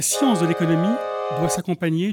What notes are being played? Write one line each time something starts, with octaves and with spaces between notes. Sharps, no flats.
G#4 C5 D5 D#5 F#5